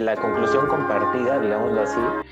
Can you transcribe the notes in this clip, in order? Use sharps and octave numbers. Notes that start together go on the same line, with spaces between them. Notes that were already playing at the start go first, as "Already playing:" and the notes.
C#3 G#3 F4
G4
F4
G4
F4
D#4
F4
C#3 G#3
C#4 D#4
F4
D#4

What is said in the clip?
la conclusión compartida, digámoslo así,